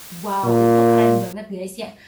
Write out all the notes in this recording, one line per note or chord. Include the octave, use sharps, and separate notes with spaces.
A#2